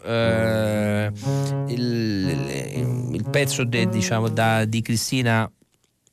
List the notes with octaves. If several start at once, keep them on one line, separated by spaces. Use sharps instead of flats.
F#2
G#2
C#3
C#3
B2
C#3
F#3
D#3